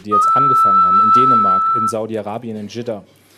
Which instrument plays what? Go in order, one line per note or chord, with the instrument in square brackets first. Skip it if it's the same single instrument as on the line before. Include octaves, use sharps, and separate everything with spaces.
[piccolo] D#6
E6